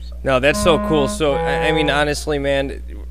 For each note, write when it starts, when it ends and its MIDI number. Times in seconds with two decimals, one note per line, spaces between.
0.49 1.14 56
1.28 2.01 52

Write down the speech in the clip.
So. No, that's so cool. So, I mean, honestly, man,